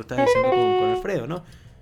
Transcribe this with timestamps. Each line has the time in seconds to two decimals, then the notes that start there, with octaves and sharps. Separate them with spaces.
0.18 C#4
0.26 B4
0.35 C5
0.43 C4
0.52 F#4